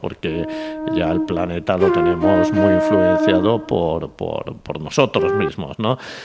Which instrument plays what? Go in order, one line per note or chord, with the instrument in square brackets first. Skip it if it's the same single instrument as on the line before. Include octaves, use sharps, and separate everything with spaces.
[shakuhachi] F4
D#4
G4
F4
D#4
D#4
G4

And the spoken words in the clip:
Porque ya el planeta lo tenemos muy influenciado por, por, por nosotros mismos, ¿no?